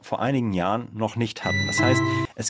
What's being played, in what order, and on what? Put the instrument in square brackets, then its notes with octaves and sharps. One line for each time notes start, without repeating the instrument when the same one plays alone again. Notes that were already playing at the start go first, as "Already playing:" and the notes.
[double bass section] G2 C#3 [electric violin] B6
[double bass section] G#2 C3 [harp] E4 C6